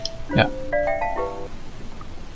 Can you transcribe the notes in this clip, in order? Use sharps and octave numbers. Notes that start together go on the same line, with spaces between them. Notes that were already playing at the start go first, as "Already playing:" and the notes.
Already playing: E5
D4 F4 C5
D5 F5
E5 G5
F5 A5
E4 G4 B4